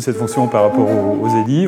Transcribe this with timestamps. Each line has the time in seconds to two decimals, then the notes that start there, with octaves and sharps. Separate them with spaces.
0.13 A4
0.32 G#5
0.57 C5
0.71 C4
0.86 D#5
0.99 D4
1.22 A5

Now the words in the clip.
cette fonction par rapport aux, edits.